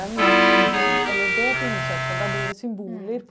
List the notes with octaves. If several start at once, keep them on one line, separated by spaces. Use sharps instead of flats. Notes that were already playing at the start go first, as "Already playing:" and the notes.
G3 B3 E4 F4 A4
B3 D#4 G#4 C#5
G4 A#4
C3